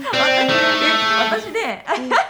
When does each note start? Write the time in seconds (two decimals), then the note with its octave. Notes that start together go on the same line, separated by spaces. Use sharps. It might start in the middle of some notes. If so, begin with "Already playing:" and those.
0.14 C4 C5 D5
0.49 A3 D#4 E4
1.02 G#4